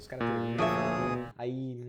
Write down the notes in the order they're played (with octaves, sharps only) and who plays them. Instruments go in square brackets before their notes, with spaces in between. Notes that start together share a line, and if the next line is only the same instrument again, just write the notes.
[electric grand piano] A#2
[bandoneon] D2 G#4 D#6 [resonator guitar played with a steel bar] F3 C#5 E5 [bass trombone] A#3
[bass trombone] B2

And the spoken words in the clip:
Os caras terminam e voltam. Aí